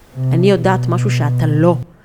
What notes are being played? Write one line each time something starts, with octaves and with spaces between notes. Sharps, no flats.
C3
B2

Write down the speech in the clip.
אני יודעת משהו שאתה לא.